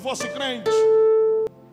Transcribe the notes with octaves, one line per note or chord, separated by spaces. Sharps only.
D5
A4